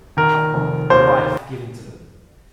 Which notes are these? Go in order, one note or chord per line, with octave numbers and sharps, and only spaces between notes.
D#3 A#4
F1
D#2 C5